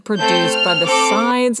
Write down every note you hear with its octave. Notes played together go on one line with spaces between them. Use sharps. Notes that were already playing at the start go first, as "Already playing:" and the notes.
A3 C4 A4 G6
F6
C4 A4 D6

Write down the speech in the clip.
produced by the sides